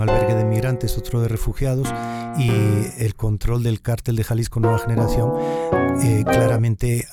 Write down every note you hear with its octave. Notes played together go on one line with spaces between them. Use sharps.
F#3 C5 F#5 A5
A#2
C3 F#3
F4 A#4
D3 E3 A#3 B3
F2 B2 C#4 F#4 C#5
C2 C4 D#5 G5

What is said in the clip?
albergue de migrantes, otro de refugiados y el control del cártel de Jalisco Nueva Generación eh, claramente